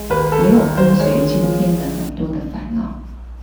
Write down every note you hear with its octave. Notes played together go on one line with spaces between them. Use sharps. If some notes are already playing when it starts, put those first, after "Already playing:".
Already playing: G#3
D#2 B4
A4
D#3
C5
G#3 C#5
F3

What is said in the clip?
没有跟随今天的很多的烦恼。